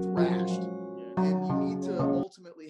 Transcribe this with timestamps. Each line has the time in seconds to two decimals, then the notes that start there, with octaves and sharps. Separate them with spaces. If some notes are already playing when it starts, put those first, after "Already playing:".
Already playing: F#3 C#4 F#4 A#4
0.17 F3
0.50 G#3 C#4 F#4 C#5
1.17 F#3
1.50 C#3
1.83 F#3 A#3 F4 G#4 C#5
2.00 C#3